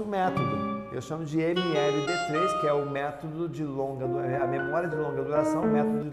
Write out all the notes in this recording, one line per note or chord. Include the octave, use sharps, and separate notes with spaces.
G3 C#4
C#3 F3 D6
G#3
F#4
G#4
F5
D#5
F4
F4
F#6
A#4
D#4
A3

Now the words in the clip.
o um método. Eu chamo de MLD3, que é o método de longa a memória de longa duração, o método de